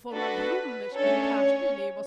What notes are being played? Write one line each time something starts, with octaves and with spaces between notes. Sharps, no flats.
D4 F#4 A4 B4
A3 C#4 D4 A4 C#5